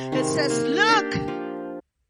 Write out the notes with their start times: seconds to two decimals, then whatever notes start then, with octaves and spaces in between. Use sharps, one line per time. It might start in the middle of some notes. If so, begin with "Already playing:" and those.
Already playing: C3
0.12 D#3 G#3
0.50 A#3
0.89 D4 G4
1.28 F3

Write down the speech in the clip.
It says, look